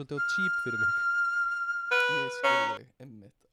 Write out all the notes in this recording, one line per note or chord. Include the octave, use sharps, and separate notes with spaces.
F6
B4
C#4 A#5